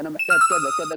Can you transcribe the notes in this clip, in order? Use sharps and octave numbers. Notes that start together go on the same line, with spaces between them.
E7
F6
E6
D#6